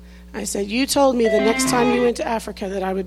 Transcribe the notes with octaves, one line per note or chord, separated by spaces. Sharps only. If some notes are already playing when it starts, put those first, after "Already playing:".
E5
C4
C4
D2
G#4
G4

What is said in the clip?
I said, You told me the next time you went to Africa that I would